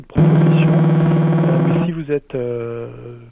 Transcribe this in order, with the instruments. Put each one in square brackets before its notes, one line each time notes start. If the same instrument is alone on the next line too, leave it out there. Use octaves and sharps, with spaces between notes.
[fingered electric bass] D#3 F3 G3